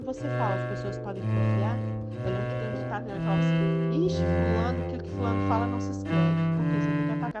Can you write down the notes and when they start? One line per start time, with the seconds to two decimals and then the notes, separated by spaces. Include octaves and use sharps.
0.20 B2
1.19 A2
2.17 B2
3.14 E3
4.12 F2
5.10 G2
6.07 E3
6.57 D3